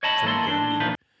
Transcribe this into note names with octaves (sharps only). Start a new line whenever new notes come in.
C#5 D#5 A5 B5
E3 A#3 A4 C6
D4
E2 A#2 D#3 F3 B4 C5